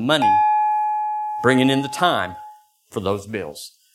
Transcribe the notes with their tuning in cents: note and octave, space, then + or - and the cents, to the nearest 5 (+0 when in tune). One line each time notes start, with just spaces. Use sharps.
G#5 +35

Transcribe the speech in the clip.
money, bringing in the time for those bills,